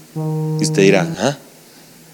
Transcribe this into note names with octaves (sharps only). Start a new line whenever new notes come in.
D#3
E3